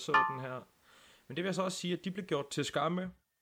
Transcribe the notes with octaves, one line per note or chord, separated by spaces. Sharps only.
A5 C6 D6 D#6 F6 A6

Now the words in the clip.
så den her. Men det vil jeg så også sige, at de blev gjort til skamme,